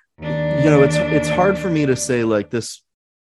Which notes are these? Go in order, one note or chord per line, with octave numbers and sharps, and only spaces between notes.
D#2 D4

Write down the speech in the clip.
you know, it's it's hard for me to say like this.